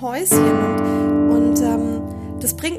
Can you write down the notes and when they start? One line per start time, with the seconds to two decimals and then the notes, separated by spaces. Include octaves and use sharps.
0.31 E2 G2 D3